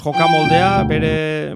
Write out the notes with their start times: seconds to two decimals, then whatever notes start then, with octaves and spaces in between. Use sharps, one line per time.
0.14 F3 G5
0.45 E1
0.76 D2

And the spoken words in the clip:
jokamoldea, bere